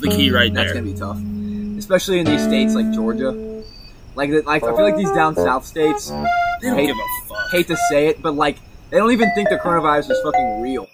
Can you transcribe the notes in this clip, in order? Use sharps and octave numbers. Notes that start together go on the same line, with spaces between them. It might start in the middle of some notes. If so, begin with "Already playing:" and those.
F#2 G#3
A3 D4 F#4
A#2
D#4
G4
F2
G#4
D2
F5
G#2
B5
F#6
F5
F5
D#5
D4
C5
F#5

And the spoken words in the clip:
the key right That's there. That's gonna be tough, especially in these states like Georgia. Like, like I feel like these down south states. They don't hate- give a fuck. Hate to say it, but like they don't even think the coronavirus is fucking real.